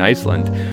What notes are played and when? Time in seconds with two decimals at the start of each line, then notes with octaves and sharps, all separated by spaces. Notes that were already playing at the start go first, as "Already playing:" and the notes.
Already playing: F3 C#4
0.22 G2
0.36 A#3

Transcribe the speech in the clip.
Iceland